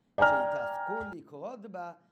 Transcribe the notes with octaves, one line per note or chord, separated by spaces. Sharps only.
D5 G5 G#5 A#5 F6